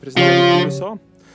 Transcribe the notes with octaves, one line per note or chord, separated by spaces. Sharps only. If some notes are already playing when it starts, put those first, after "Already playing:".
C#3 F3 F4 G4 C#5